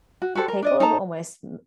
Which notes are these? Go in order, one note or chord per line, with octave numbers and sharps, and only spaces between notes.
F#4
F#4 G4 A4 C5
A#4
D4 D5 D#5
D#4 A4 A5 A#5